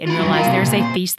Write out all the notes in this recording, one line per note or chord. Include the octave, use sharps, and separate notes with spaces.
F4 B5
G2 F#3
F4 A#4
C3
A#2
C5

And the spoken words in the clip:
and realize there's a feast